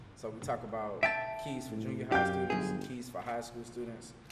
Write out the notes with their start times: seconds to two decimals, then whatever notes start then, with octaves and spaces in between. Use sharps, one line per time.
1.03 E5 G5 A5 D7
1.71 A2
2.12 F#2 G4 F5 G5 G6
2.50 G1 F#2 G#4